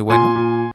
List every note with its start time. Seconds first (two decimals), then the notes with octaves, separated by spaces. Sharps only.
0.10 A#2 G#5 C6
0.36 A#2